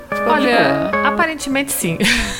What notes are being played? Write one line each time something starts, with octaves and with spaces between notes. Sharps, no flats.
G#3 D5
C#4 E4 D#5
G#3 C#5